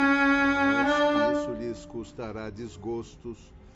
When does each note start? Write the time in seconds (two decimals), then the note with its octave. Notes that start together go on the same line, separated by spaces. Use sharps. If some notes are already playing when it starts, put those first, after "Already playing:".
Already playing: C#4
0.85 D4